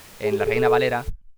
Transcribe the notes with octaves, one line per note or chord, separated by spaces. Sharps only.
G#4
G4
A4
G#4
A4